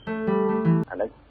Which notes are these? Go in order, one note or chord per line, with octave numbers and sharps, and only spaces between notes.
A3
G3
A3
E3